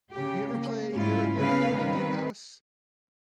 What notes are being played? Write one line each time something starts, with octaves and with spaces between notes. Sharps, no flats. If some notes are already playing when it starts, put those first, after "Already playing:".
C#3 G4
A#3
G#2 C#3 G3 C#4 E4 F4
C#3 B3 B4 F5
D#3 G3 C4 B4